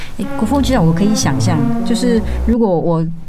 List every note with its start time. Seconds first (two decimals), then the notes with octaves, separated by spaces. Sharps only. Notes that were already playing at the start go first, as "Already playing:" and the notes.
0.23 C#4
0.42 D#2
0.60 G#1
0.76 E3
1.03 C4
1.23 A2
1.46 A#3
1.79 F#3
2.17 B1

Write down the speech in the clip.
哎，国峰局长，我可以想象，就是如果我